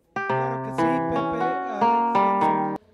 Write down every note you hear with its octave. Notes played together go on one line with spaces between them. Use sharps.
G4
C3
E3
C#4
F#4
A#3
G3
D#3